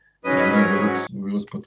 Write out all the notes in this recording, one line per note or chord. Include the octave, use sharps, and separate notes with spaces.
G#2 F#3 C#4 B4 D#5
B4 D#5
A#4 C#5
G#4 B4
F#4